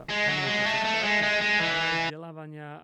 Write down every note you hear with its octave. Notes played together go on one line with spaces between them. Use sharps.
G#3
F#3
G#3
A3
A3
G#3
G#3
G#3
E3